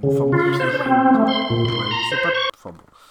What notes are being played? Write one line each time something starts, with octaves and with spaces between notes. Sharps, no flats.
C#3
F4
C5
C4
A3
C6
A#2
C6
A#5
C5
C#6